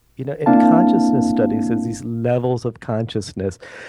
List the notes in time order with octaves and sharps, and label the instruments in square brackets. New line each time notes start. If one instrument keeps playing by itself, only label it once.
[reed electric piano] A#3 C4 D4 E4 F5 A5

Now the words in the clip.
you know, in consciousness studies, there's these levels of consciousness